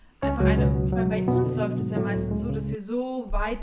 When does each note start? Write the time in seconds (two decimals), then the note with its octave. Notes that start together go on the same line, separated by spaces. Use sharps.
0.22 C#2 C#4 C#5
0.40 C#2 F#3 F#4
0.58 G#2 B2 B3
0.75 F#3
0.93 F#3
1.09 D3
1.27 F2 B2 B3
1.45 D3
1.63 F#3
1.80 G#2
1.96 A2 F#3 A3
2.14 C#2
2.31 C#3 G#3
2.49 C#3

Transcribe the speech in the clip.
einfach eine, ich meine, bei uns läuft es ja meistens so, dass wir so weit